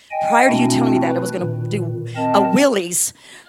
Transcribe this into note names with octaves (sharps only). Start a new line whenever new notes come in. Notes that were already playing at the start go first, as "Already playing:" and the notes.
D#5 G5 G#5
B2 A3 C4 D4 E4 F#4
B4
A#2 D#3
C4 A#4 D#5 A5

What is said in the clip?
Prior to you telling me that, I was going to do a Willie's